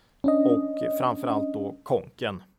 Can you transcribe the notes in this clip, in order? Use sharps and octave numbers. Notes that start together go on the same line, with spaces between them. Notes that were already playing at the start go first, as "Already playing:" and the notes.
C#4 D4 D#5